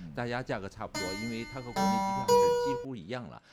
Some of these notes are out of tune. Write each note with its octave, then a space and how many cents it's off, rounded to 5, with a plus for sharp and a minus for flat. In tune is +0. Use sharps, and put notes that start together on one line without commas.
D4 +35
G3 -15
B4 -35